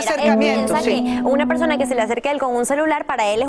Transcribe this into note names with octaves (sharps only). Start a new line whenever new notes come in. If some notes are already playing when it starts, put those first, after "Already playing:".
A3
B3